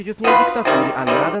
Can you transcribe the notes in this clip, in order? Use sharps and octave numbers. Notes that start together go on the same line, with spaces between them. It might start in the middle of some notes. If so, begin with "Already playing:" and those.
B2 B3 F4 B4
C3 D#3 G3
C3 D#3 G3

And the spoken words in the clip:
идет не о диктатуре, а надо